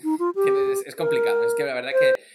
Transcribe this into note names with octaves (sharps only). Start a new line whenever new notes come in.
D#4
F4
G4
A#4
C5